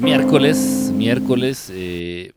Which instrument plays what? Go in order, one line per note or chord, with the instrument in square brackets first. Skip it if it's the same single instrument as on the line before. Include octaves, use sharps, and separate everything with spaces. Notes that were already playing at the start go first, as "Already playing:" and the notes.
[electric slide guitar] G#2 D3 C4 C5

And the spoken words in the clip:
Miércoles, miércoles